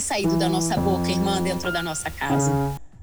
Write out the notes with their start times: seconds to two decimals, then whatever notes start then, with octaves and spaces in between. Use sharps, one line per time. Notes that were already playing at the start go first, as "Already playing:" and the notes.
0.24 E3
0.77 F2
1.65 F6
2.30 C#3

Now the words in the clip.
saído da nossa boca, irmã, dentro da nossa casa?